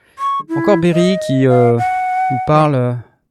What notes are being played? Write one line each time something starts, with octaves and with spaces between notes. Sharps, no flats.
C#6
E4
D#5
F5
F#5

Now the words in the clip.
Encore Berry qui nous parle